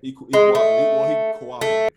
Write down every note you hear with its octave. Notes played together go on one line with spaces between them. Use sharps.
G#3
A3
A3